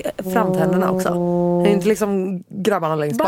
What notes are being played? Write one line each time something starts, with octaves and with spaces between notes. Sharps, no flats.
F#3
F3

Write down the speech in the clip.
framtänderna också. Det är inte liksom grabbarna längst bak.